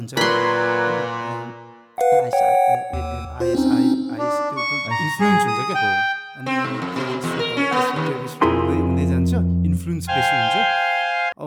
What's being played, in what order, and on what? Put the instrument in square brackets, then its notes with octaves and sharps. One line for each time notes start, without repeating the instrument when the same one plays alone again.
[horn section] A#2 [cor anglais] F#3 [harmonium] B4 D5 [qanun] B5 C6
[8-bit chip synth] B4 F5 F#5
C#5 F#5 G5
D#2
F4 C5
C4 C#4 D#4
[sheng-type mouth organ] D4
C#6
A#5
G#4
D#6
G5
[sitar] C4
G#2
F2
B2
E2
A#4
C#4
B3
D#2
[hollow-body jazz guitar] F2 F3 E4 G#4 A#4 C6
[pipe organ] C5 F5 G#5 [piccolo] G5